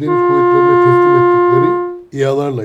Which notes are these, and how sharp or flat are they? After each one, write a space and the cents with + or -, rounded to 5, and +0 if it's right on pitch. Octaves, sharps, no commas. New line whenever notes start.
F4 +20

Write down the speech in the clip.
Deniz Kuvvetleri'ne teslim ettikleri İHA'larla